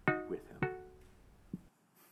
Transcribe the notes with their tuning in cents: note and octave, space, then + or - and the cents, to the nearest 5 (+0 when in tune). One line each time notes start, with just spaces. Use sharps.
D#4 +0 F#4 -30
F#4 +0 A4 +0